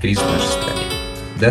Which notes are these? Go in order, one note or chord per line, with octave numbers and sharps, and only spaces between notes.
F#2 C#3 G3 B3
A3
B3
C#4
E4
F#4
A4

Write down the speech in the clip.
кризис в нашей стране. До